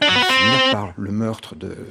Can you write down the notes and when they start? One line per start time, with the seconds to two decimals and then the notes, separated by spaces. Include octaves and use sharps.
0.02 D4
0.09 F#3
0.16 B3
0.22 F#4
0.29 C4